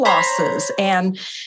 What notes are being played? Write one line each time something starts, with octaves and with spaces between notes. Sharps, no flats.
C5 C#5 A#5 B5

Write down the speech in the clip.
losses and